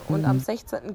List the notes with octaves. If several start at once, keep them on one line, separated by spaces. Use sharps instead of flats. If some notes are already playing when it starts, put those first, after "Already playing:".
D#3
C3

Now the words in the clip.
und am 16.